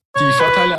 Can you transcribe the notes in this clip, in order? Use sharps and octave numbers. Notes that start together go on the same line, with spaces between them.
C#5
B4